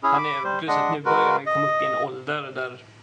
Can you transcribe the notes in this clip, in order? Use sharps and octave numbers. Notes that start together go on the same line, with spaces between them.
C#4 E4 G#4
B5 D6
G3 C5
G#3 D4 D#5 F#5
G#3 F#4 A#4 B4
D#5